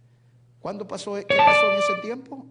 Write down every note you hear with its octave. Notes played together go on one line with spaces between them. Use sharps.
C#5
A5
D5